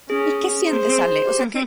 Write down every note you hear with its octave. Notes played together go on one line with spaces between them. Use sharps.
C#4 G#4
C5
G4